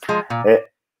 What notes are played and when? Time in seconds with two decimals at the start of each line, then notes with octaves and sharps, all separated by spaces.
0.09 F3 G#3
0.30 A#2